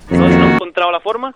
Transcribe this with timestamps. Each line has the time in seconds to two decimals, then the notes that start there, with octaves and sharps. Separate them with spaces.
0.11 F2 D#3 A#3 C#4 F#4